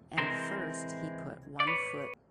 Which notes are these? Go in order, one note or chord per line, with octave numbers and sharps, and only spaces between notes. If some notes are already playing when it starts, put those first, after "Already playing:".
C3 E3 G#3 C4 A#4 C5
D5
B4 C#5